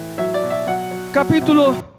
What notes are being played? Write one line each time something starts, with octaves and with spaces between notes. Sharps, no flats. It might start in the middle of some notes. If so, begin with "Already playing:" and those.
Already playing: A2 E3
F#3 E5
D5
B2
E5
F#3 F#5
F#3
F#3
C3
F#3